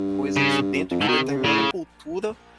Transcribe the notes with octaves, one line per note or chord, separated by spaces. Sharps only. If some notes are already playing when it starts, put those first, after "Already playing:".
Already playing: G2
C#3
F#2
F2
G#2 D3
B2 D#3
C3
C#3
C3
A2 C#3